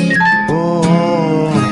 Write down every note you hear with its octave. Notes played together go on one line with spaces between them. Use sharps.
A#6
G#6
A5
A6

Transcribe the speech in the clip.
Oh,